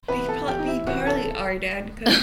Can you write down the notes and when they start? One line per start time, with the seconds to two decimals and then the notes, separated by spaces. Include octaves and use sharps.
0.08 C3 E3 B3 B4
0.28 A4
0.47 E2 G4
0.59 D#4
0.68 E4
0.87 C3 E3 B3 F#4
1.07 A4